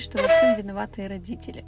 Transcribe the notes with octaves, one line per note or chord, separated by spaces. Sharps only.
C#5
C5
E5